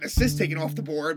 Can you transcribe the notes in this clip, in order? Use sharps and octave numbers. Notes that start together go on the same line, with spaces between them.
D3